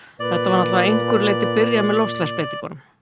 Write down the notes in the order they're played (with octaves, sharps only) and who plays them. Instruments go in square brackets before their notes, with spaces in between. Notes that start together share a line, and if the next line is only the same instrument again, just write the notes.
[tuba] A#2 [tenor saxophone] B4 [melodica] D5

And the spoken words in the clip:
Þetta var náttúrulega einhver leiti byrja með loslæsbreytingunum.